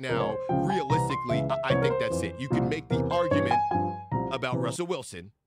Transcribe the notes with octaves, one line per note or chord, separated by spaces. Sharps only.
C#2 C3 F3 A#4
C#5
C5
C#2 C#3 F3 G5
G#5
C2 C3 E3 A#5
C6
C#2 C#3 E3 E5
E5
C2 C3 E3 C#5
A#4
C5
F2 E3
C2 A#2 F3
E2 C3 E3 A#4
C5
G2 E3 C#5
G#5
G2 F3 G#5
C2 C3 F3 A#5
C3 E3